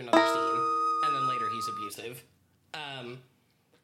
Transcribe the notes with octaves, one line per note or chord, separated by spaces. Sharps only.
E4 A#4 D#6